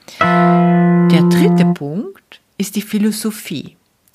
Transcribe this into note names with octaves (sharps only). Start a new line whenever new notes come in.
F3 F4 B4 E5